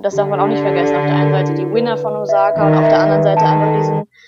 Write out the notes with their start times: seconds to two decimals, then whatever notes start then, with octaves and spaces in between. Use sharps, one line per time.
0.13 D3 G4
0.40 G4
0.67 G4
0.94 G4
1.21 A#4
1.48 E4
1.75 B4
2.02 B4
2.29 E5
2.56 D#3 E5
2.83 E5
3.10 B4
3.37 D#3 A5
3.63 A4